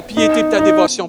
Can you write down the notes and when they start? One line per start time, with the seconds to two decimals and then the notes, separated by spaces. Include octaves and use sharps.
0.17 D#4
0.59 D#4